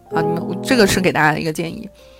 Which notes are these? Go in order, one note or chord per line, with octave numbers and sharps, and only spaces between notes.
B2 G#3 G#4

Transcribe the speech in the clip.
啊，你们这个是给大家的一个建议，